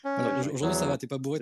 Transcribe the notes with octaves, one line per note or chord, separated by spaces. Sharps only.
C#4
E2 F#3